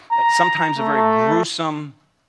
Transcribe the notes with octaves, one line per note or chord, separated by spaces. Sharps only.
A#5
A3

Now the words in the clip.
sometimes a very gruesome,